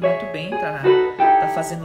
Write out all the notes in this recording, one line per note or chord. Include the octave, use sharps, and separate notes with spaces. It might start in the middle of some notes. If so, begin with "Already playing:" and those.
G#4 C#5 E5
G#4
D#4 F#4 A4 B4
D#4 E4 G4 A4